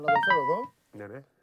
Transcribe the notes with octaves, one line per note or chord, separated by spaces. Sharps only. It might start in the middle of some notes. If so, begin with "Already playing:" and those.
F5
A#5
G6
B5